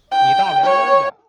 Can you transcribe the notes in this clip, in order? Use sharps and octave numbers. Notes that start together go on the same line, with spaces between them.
G5
C#5